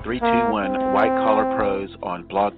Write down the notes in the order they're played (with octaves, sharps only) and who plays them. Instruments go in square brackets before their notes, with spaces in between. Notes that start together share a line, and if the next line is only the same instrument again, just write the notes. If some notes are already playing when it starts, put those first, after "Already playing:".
[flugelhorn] A#3
C4